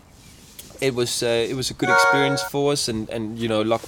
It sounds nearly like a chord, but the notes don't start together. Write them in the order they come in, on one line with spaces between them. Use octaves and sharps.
F#5 C#5 A#4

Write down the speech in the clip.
it was uh, it was a good experience for us, and, and you know, luck